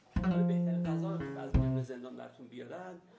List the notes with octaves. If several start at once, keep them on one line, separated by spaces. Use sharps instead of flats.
F3
F#3
F3
E3
C#3
C3